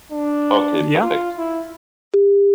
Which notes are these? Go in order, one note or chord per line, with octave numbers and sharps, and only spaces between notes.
D4
F4
E4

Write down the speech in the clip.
Okay, ja? perfekt.